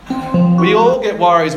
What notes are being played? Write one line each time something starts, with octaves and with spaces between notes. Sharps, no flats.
C4
F3
F#4